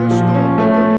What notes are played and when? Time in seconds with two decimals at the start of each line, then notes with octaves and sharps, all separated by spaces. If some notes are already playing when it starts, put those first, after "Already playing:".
Already playing: A#2
0.11 F3
0.34 C#4
0.58 A3